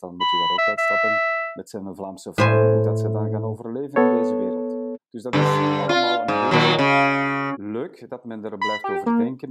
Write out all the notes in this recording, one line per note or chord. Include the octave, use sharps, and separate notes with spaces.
B5
E5
E5
A2 C5 G#5
B3 A4 C#5
G2 D3
F4
G#2
A#2 D#3 F#3
C#3
B5
G4
A#3